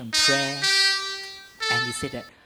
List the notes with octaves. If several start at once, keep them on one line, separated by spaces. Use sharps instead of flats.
D#4
G4
A4